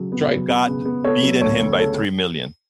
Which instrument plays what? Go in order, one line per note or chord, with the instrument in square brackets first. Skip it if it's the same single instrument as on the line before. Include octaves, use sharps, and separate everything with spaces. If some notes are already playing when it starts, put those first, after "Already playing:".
Already playing: [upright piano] C#3 F#3
B3
F#3
B3
C#3
B3
B3 A4 C#5
F#3
D2 A4 C#5
D2
C#3 A4 C#5